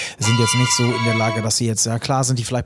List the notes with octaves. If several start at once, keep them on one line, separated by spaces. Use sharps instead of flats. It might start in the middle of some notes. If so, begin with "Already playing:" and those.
B5 D6 F6 C7
E4 C#6 C#7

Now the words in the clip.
sind jetzt nicht so in der Lage, dass sie jetzt, ja klar sind die vielleicht